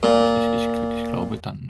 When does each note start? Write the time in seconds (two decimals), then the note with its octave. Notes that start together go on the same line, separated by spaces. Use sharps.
0.03 A#2